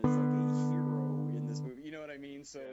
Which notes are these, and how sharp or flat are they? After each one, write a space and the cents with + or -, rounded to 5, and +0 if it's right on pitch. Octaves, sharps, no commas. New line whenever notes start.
D3 +25 B3 +0